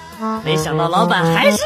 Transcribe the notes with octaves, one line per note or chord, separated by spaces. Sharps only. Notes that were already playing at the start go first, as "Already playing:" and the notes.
A3
D#3
D#3
F3
E3
G#3